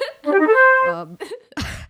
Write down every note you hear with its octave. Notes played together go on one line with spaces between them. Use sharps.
D4
G4
D#4
A4
C5